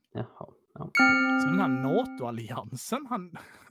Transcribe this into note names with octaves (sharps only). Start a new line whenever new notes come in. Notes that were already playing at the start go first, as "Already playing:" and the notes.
C4 F6 C#7